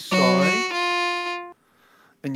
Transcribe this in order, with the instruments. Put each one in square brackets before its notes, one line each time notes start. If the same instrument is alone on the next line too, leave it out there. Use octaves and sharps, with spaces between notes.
[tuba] F#3 [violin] F#4
[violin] F#4
F4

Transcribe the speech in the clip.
saai en